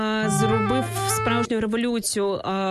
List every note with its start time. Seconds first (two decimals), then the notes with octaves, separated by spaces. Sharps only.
0.23 E3 G4
0.32 D3
0.38 A#2 G4
0.52 A2 A4
0.66 G4
0.81 F4
0.96 G4
1.10 A4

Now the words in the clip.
зробив справжню революцію